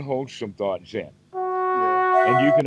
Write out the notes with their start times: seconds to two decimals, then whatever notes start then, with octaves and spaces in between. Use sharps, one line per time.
1.35 F#4
2.14 E5